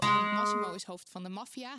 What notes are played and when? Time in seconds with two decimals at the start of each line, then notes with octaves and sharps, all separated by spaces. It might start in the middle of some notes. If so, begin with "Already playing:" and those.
0.02 G#3